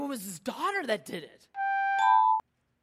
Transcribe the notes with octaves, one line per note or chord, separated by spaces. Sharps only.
G5
A5 B5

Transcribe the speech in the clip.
it was his daughter that did it.